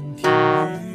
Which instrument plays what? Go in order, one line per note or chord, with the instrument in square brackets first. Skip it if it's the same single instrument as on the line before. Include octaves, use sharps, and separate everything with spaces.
[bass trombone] D#3 [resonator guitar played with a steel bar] F#3 [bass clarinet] F#4